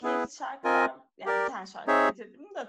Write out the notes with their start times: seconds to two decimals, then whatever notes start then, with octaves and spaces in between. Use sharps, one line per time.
0.02 B3 E4 G#4 B4
0.64 C4 F4 A#4 D#5 G#5
1.25 G4 A#4 D5
1.87 C4 D#4 G#4 C#5 E5